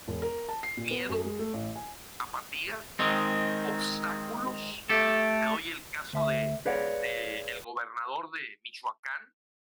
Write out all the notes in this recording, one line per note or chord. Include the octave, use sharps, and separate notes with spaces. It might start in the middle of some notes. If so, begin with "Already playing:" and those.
E1
A#4
A5
C7
A#2
B3
F#2
G#3
A3
A1
G#5
D#3 G#3 C4
A3 G4 A4
D2 E5
G#4 B4 C#5 D5 F5 F#5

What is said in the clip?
Miedo, apatía, obstáculos. Te doy el caso de el gobernador de Michoacán,